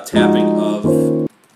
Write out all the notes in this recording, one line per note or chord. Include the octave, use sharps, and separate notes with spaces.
F3 G#3 D#4 F#4
D#3 A#3 C#4 F4 C5